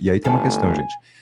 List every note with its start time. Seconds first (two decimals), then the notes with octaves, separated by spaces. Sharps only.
0.24 G1 D2 D#3 A4 G#5